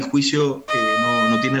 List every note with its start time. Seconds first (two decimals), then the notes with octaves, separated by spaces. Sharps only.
0.68 D#5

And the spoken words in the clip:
juicio eh, no, no, tiene